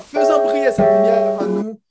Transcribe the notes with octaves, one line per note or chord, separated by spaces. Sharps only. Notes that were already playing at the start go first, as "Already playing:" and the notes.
G#4 C#5 E5 G5
G3 G#4 C#5 E5 G5
A#3 C#4 F4 G#4